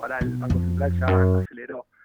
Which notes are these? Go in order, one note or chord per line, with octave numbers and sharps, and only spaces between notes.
B2
F2
F#2